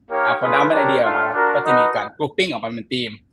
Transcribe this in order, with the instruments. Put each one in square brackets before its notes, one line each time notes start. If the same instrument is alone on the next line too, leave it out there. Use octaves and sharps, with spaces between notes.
[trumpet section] A#3 D#4 G4 A#4 C#5
A3 C#4 F4 G#4 B4
D4 G4 A#4 C#5
A3 D4 F4
D4 F#4 A#4
D#4 F#4 B4 D#5 F#5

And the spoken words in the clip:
อ่าพอ dump เป็นไอเดียออกมาแล้วก็จะมีการ grouping ออกมาเป็นทีม